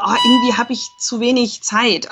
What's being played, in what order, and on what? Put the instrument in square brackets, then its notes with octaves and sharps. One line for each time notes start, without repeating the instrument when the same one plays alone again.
[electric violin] B5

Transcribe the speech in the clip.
oh, irgendwie habe ich zu wenig Zeit.